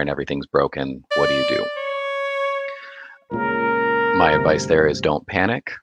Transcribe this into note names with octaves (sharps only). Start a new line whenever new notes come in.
D5
C#5
C#2 A#2 C#3 A#4
G1 D2 C3